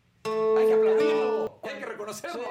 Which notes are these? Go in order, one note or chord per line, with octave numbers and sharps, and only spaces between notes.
A3
D4